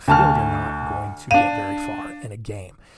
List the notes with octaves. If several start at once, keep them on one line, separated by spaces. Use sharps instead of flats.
D2 A5 F6
D4 F5 D#7